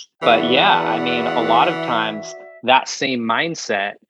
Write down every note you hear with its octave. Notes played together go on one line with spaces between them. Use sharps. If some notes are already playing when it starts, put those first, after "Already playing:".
E2 E3 F#4 D5 E5 F#5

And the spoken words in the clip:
But yeah, I mean, a lot of times that same mindset